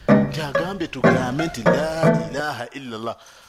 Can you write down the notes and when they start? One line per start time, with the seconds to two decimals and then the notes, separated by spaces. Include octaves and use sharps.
0.09 C#2 G2 G3 D#4
0.55 C#5
1.04 A1 G3 F4 C#5 F5 G5
1.39 F5
1.66 F3 D#4 A#4 C#5
2.03 D3 E3 A3